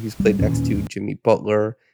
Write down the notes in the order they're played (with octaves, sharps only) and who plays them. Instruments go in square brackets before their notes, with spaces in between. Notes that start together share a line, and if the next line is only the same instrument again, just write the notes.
[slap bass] G3
D#2 A#2 E3 C#4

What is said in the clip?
He's played next to Jimmy Butler.